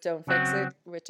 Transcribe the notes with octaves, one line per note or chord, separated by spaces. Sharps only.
C#3 F#3 C4 F#4